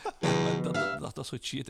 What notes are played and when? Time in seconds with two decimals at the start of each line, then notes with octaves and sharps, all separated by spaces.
0.23 E2 B2 D3 F3
0.74 G2 E5 F5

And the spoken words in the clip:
en, maar dat, dat, dat, soort shit.